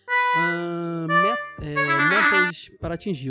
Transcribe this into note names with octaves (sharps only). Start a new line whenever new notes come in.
B4
D5
C#5
E4
D4
C#4
E4
D4
D4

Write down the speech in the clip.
ah, met- é, metas para atingir.